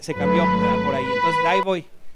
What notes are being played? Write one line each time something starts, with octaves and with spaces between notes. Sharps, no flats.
G#1 G#2 F#3 A3 B4
B4